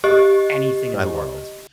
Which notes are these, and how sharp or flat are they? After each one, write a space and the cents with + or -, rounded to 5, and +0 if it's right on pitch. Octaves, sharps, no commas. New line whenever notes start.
G4 +0 D#5 +0